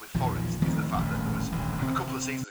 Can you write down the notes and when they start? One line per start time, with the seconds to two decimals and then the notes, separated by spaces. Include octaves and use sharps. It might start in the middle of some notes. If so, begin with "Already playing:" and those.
0.14 A#1 E2 D#3 F3
0.62 D#3 F3 A3 C4
0.94 D#1 A1 F2
1.52 D#1 A1 D2
1.82 C3 C4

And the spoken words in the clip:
with Forest is the fact that there was a couple of seasons